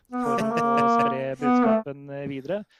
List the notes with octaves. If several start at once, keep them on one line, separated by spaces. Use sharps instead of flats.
B3
A#3
A3
A#3
B3
A3